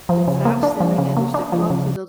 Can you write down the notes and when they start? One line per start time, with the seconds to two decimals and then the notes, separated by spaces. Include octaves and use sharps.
0.09 F3
0.28 C#3
0.45 A#3
0.63 D4
0.80 F3
0.98 C#3
1.17 A#3
1.34 D4
1.52 F3
1.70 C#3